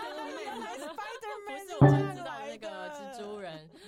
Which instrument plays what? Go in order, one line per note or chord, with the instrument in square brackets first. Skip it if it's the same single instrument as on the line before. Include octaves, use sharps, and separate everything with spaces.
[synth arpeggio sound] C#3 D4 G4 A6